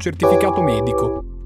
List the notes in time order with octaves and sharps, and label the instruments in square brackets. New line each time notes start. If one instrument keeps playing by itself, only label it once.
[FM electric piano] E4 G4 B4 C#5 G#5 D6